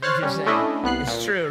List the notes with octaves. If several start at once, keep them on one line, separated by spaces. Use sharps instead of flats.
C5 C#5 F6 F#6 A6 C7
G3 C#4
A3 C#4 D4 E4 D#5 E5
C2 B3 F#6 C7
A#2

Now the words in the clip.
I'm just saying. It's true.